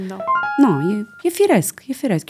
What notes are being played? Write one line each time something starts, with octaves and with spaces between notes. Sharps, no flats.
E5
C6
F6
G#5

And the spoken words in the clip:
Da. Nu, e, e firesc, e firesc.